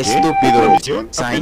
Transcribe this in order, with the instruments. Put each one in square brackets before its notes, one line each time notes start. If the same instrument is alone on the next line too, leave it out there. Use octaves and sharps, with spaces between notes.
[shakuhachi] G5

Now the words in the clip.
estúpido